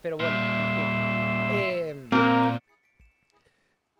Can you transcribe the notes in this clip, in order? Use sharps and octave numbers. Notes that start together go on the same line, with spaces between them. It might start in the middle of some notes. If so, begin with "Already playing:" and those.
A#2 G3 E5 C6 E6
A#2 A#3 C4 A#4